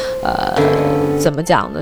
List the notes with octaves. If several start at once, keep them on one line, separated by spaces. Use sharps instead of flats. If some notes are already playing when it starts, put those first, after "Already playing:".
G2 D3 A#3 B3 C#4
B3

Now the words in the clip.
呃，怎么讲呢？